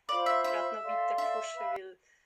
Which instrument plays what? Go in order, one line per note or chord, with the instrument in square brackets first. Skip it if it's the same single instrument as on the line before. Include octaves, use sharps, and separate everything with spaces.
[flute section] F4 C5 F5 B5 [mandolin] D5
[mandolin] E5
E5
[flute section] A4 D5 F5 C6
[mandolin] E5
[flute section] B4 F5 B5